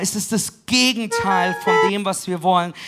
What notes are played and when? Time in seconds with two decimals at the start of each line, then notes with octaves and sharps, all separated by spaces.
1.11 A#4
1.30 G#5
1.66 A4 B5